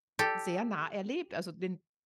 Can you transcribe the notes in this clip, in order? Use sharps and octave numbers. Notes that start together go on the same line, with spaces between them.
G4 A4